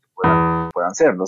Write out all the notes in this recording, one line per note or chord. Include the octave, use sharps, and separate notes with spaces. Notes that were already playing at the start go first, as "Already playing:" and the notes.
E2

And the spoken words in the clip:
que puedan, puedan ser, ¿no?